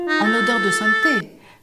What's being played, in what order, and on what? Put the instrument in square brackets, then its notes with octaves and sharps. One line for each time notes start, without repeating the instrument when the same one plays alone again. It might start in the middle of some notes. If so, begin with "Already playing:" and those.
Already playing: [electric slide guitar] F4
[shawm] D#4
A4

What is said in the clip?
en odeur de sainteté.